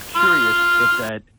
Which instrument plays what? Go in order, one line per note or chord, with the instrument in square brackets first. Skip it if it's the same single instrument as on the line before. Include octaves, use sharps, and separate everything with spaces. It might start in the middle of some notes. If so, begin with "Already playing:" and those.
[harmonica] C6 F6